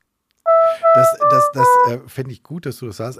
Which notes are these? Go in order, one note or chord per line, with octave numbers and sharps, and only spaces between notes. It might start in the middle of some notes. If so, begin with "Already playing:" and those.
E5
E5
D5
B4